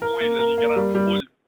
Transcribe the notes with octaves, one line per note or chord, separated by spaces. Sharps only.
A#4
A#3
A#4
A#3
G3
G3